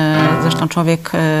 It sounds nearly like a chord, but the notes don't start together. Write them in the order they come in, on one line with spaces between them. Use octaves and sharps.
G#2 C3 E2